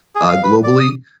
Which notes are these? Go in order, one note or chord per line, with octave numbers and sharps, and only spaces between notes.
G#4
F5
B4
D5
D#6